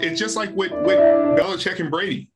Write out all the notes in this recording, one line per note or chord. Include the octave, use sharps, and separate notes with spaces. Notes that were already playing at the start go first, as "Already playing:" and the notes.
Already playing: E4
D4 D5
D4 D5
E4 E5
D4 D5
D4 D5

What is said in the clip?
It's just like with with Belichick and Brady.